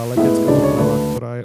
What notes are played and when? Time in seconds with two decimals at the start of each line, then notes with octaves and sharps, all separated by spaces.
0.16 A2 G#3 B3 E4 E5
0.47 D2 C#3 G#3 D4 D5
0.63 C#5
0.78 D2 D3 A3 B4